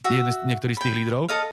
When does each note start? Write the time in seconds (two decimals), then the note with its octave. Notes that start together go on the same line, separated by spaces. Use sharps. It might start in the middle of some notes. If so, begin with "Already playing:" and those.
0.04 F#4 E5
0.77 G5 B5
1.28 A4 D#5 F5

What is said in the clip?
niektorý z tých lídrov.